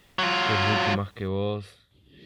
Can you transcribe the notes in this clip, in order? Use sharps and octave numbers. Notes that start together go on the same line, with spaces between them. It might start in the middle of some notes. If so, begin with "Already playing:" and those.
F#3 F4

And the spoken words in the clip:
que es mucho más que vos,